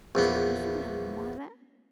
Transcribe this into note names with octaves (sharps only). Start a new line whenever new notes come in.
A#1 E2 B3